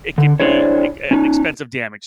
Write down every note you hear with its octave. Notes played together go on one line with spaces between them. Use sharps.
D3
D4 E4 G#4 C5 C#5
C#4 D#4